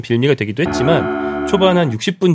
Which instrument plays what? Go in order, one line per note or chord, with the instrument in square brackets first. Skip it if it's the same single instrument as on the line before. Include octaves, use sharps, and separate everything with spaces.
[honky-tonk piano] D2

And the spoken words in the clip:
빌미가 되기도 했지만 초반 한 60분